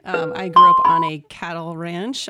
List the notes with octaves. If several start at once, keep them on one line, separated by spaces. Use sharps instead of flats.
B4
C6
B5